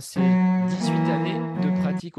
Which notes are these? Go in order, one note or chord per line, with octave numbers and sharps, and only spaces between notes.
F#3
E3 A#3
F#3